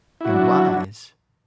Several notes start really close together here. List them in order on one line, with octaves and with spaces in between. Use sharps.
E4 F#4 F#3 D4